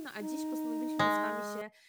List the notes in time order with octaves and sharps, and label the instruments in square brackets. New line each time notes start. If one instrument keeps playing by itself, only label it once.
[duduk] D#4
[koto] G#3